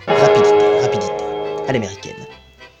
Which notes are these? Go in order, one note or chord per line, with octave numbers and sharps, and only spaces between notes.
D#2 G#2 G#4